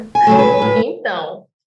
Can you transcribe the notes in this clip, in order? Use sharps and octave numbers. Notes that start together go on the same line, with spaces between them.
G#5
C#3 F#3 A3
B4
A2